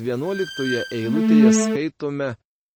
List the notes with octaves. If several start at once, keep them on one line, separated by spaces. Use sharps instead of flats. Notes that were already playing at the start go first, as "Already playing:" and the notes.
G6
A3